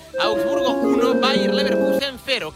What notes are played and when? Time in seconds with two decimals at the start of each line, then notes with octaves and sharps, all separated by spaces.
0.13 C5
0.23 F4 C#5
0.33 E4
0.38 F4
0.53 F4
0.68 C#4
0.82 A#3 G#4
0.91 C4
0.99 A#4
1.12 A#3 C5
1.23 G#3
1.35 G3
1.46 G#3
1.69 E4
1.80 C#4